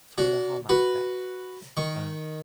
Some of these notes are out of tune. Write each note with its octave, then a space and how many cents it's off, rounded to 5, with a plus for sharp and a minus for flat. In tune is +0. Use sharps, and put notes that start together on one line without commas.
D4 -35 F#4 +0
F#4 +0 B4 +0
D#3 +0 C#6 +0